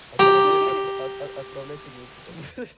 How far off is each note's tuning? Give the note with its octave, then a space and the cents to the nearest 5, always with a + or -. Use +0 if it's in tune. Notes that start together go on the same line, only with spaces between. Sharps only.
G4 +0 A#5 +0